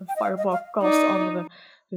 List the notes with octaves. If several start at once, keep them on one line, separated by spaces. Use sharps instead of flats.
G5
D#5
F5
D#5
F5
D#4 D5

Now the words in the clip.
Een fireball cast andere